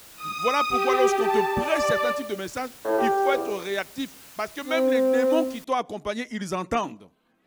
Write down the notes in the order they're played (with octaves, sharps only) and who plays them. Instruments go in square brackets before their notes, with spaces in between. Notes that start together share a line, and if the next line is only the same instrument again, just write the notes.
[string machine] D#6
G4
A5
D5
[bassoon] A2
G4
E2
[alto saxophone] C4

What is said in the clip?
Voilà pourquoi lorsqu'on te prête certains types de messages, il faut être réactif. Parce que même les démons qui t'ont accompagné, ils entendent.